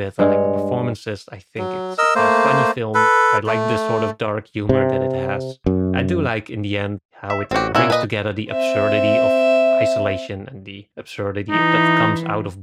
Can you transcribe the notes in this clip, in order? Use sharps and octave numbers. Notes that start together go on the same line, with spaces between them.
G2 G#3 C#5
F#3
A#4 D#5 E6
A3 A#3 C5
A4 B4
A3
C3
F#2
E5
A1 C4 F#4 G4
A#2 C#4 E4 F#4
B4 D#5
C4 E5
E3 D#4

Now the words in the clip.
it. I like the performances. I think it's a funny film. I like the sort of dark humor that it has. I do like, in the end, how it brings together the absurdity of isolation and the absurdity that comes out of